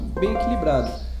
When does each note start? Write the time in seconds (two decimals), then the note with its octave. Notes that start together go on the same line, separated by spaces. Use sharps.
0.17 C5
0.26 D6
0.35 F5